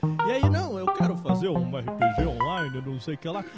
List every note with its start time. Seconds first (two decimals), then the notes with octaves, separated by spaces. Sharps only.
0.03 D#3
0.19 A#4
0.43 G2
0.87 G4
1.00 F3
1.29 F#3
1.55 F3
1.88 G#3
2.02 F5
2.18 B1
2.40 B5
2.57 F#6